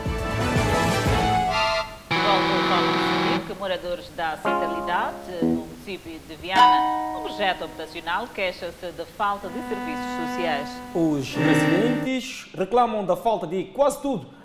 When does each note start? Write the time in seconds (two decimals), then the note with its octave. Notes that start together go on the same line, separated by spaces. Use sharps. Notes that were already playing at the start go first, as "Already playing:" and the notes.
0.63 G#4 B4
1.07 G#4 F#5
1.51 E5 A5 C6 D6 D#6 F6
2.11 E3 F#3
4.45 G#3 C#4 F4
5.41 E2
6.56 D#4 F#5 B5
9.46 B3
11.32 D#3 C4 D4